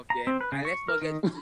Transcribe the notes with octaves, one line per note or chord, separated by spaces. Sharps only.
A#5
C4
B4
C#3
C#6
A#4
D#3